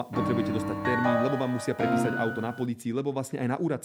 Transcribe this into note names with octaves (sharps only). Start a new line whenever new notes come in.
A1 G2 D#3 C#6
A5 C#6 F#6 G#6 A#6
D5 D#5 G5 G#5 B5 D#6
C3 A#3 F4 A#4 F5 A#5
F#6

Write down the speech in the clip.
potrebujete dostať termín, lebo vám musia prepísať auto na policii, lebo vlastne aj na úrad